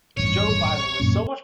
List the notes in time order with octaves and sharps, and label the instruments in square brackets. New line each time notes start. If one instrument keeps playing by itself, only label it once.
[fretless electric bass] D#1 A1 G2 [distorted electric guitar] C#5
[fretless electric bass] F#2 A#2 C#4